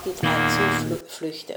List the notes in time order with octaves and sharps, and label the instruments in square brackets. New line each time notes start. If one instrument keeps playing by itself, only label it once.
[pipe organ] E2 A#3 [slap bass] A#2 D#3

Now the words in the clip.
die drei Zuflüchte